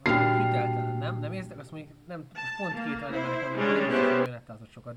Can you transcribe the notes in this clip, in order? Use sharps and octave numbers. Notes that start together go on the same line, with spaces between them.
A#2 G3 D4 F#4 F6 C7 F7
A5
A#3
E4 C5
G3 G#3 C#4 D4
B3 C#4 E4 G4 C5